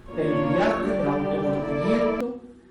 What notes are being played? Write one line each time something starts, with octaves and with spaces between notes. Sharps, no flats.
A#3 D4 F4 C#5
D3 G3 D4 G4 D5
A#3 E4 A4 D5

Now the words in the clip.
el viaje del autoconocimiento,